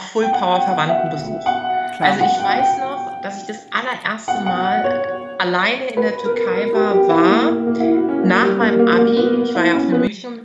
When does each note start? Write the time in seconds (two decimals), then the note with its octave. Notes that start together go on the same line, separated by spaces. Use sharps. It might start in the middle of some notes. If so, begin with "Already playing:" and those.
0.22 G5
0.33 F#5
0.52 G5
0.70 F#5
0.89 E5
1.46 F#5
2.02 F#5
2.21 F#5
2.40 G5
2.59 G5
4.28 F#5
4.46 F#5
4.84 C#5
5.97 B4
6.25 A#4
6.54 A#4
6.73 G4
6.91 G4
7.10 E4
7.29 A#3
7.47 A#3
7.67 A#3
7.80 E4
7.94 F#4
8.09 C#4
8.23 A#3
8.41 G3
8.61 A#3
8.79 A#3
8.98 A#3
9.17 B3
9.55 E4
9.73 C#4
9.92 B3